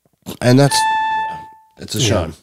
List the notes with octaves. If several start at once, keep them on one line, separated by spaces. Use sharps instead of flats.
A5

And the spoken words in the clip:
And that's, yeah, it's a shame.